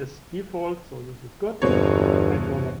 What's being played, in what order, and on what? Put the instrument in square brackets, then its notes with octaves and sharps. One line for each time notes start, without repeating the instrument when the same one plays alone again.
[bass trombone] G1 [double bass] E2 G2 [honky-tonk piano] B2 C4 C#5